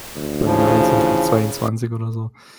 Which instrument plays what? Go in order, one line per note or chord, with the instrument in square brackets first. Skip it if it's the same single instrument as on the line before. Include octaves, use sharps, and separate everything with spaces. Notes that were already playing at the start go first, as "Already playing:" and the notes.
[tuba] D2
[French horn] C#3 [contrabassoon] E3 [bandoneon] F3